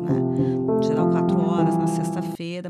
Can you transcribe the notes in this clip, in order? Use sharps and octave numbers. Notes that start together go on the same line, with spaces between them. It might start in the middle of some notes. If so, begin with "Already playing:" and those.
Already playing: F3 A3
C3
C3
A3
F3
G3
E3